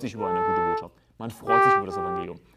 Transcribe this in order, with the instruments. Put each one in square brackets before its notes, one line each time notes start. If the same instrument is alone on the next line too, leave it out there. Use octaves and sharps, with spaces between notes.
[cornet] A4
G4
G4